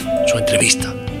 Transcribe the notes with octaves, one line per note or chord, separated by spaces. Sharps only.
E5
D5
D5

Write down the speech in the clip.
su entrevista.